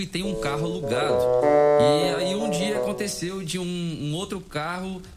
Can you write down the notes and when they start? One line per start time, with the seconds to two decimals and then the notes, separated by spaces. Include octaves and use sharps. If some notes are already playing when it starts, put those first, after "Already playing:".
0.24 A2
0.83 C#3
0.92 B2
1.00 A2
1.09 B2
1.42 D3
2.01 C#3
2.20 C#3
2.39 D3
2.59 C#3
2.74 B2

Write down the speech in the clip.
e tem um carro alugado. E aí um dia aconteceu de um, um outro carro